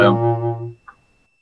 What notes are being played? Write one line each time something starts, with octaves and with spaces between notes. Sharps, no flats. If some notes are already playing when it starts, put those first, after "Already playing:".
Already playing: A#2